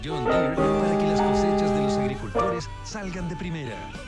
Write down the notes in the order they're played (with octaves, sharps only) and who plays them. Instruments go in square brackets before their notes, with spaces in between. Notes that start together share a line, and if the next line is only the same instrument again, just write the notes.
[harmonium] F#4 A4
[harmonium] C4 [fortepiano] A4 A#4 D#5
[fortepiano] D#3 C#4 D#6 [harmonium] G#3 G4 G#4
[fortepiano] F#5 G#5 A#5
A#3 D5 D6